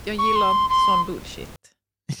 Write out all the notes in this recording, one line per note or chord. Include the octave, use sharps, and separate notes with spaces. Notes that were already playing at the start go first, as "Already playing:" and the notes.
C#6
C6
C6